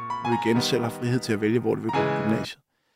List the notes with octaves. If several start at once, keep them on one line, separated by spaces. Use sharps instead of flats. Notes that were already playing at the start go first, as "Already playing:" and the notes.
Already playing: A#2 C#6
B5
G#5
A#5
D#3 G3 B3
A#5
C#3 E3 G#3 G#5